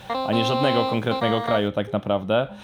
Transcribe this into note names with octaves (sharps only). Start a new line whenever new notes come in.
A#3
C4
C4
C4
A#3
A#3